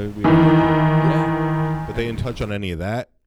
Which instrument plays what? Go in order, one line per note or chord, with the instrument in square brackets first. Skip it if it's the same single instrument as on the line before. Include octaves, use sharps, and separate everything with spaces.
[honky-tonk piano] D#3 E3